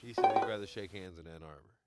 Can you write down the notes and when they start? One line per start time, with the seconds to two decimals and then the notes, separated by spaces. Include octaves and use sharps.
0.18 F#4
0.24 G5
0.30 C#5
0.36 G5
0.42 B4